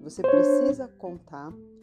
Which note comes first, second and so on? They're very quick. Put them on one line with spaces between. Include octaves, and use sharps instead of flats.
C5 C#5 D4